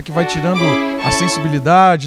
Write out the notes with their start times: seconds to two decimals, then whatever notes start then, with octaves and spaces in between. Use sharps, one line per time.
0.11 D4 F#4 A4
0.55 C#4 E4 G#4 B5 D6
1.00 C#4 E4 A4 A5 C#6